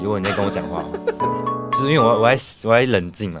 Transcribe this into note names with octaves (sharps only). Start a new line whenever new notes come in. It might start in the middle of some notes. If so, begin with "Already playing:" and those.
Already playing: G#3 C#4 F#4
F#3 A3 D4
B2 A3 D4 G#4 B4 B5
C#6
C#6
A3 D4 G#4 D5 D6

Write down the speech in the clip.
如果你在跟我讲话，就是因为我我还我还冷静嘛。